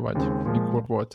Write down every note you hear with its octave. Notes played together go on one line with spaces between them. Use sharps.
D#2 C#3 G#3 C4
A#2 F3 G#3